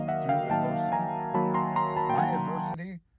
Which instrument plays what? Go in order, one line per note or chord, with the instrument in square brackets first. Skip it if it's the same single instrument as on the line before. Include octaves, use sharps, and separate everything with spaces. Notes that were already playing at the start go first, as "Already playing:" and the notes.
Already playing: [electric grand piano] D#3 F#3 A#3 D#5 F5
E5 F#5
F5 G5
D#3 F#3 A#3 G5 A5
G#5 A#5
D#3 F#3 A#3 A5 B5
A#5 C6
A#5 C6
A5 B5
G5
D#3 F#3 A#3 F#5 G#5